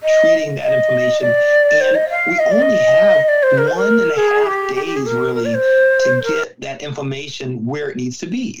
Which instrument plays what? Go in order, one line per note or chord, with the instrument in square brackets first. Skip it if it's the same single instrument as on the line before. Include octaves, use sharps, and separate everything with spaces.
[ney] D#5
D#5
D5
C5
D#5
F5
D#5
D5
D#5
D5
C5
A#4
C5
A#4
G#4
G4
G4
G4
G#4
A#4
A#4
D5
C5
A#4